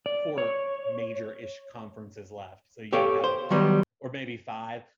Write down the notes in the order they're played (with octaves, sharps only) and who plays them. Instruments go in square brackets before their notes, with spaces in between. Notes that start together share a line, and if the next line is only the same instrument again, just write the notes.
[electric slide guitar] D5
C#5
[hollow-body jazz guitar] G4 A4 C#5 F5 G5
C5
D#3 F#3 G3 B3